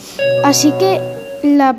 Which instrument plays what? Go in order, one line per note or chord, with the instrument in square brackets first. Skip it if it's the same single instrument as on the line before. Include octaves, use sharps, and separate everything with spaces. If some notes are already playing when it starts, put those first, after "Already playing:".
[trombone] B2 [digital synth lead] C#5